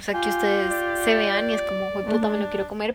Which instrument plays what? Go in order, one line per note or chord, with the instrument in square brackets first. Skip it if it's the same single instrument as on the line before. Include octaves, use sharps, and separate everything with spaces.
[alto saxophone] F4 [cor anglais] G4 [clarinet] G#5
[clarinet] D5
[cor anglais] D4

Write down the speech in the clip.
sea, que ustedes se vean y es como, "Jue puta, me lo quiero comer,